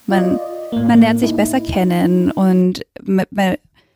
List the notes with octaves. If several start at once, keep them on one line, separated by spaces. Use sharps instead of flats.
F4 D5 D#5
A2 A#3
D#4 E4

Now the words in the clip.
Man man lernt sich besser kennen und man,